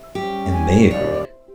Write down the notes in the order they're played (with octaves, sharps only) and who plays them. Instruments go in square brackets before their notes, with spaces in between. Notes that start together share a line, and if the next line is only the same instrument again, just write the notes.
[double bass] G3 C#4 [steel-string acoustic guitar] G4
[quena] G#5
[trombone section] D#2 [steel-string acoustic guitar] C#5 [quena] D5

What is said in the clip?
And they agreed